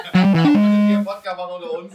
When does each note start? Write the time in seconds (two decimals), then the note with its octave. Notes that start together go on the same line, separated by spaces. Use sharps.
0.15 F#3
0.25 G3
0.34 E3
0.44 D4
0.54 G#3